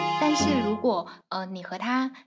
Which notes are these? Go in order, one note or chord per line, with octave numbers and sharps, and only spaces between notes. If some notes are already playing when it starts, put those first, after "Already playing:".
Already playing: D#2 D#3 F#3 F4 G#4
F#2 F3 G#3